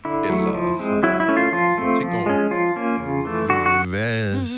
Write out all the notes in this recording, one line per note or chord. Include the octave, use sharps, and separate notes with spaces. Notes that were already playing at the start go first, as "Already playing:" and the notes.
D3 E4
F#3 A3
F3
G#3 C4
F#3 E4
E4
A3 C#4
F4
F3 F4
A3 C4
F3
G#3 C#4
F3 F4
A#3 C#4
C#3
E3 A3
D3 F#4
F#4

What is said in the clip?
eller har uh, gået og tænkt over, hvad mm-hmm.